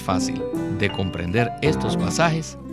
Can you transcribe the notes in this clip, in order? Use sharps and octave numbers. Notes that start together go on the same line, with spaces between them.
C4
B4
E3
F7
F5
C2
F3